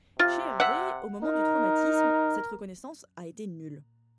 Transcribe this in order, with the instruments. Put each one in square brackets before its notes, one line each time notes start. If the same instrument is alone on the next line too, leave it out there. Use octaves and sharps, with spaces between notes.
[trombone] C3 [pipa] F4
[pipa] E5 F#5
[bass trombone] D#4 [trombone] A#4